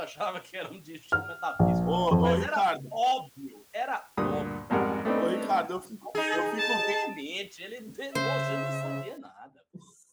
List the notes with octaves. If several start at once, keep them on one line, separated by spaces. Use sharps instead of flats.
F6
A#1
F2
D2 G2 A#2 D#6
A1 F2 G#2 G3 A#4 F#5
A3 B3 C4 D4 D#4
D#4 G#4
A5
C#3 C5 E5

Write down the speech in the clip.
achava que era um destino metafísico. Ô, mas ô, era Ricardo. óbvio, era óbvio. Ô, Ricardo, eu fico, cara eu fico é um demente, ele demonstrou, ele não sabia nada.